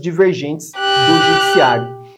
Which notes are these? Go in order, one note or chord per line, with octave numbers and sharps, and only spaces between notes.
G4 F#6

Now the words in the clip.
divergentes do judiciário,